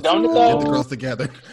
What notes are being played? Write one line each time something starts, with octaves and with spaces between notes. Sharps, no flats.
E4
D2 D3 D4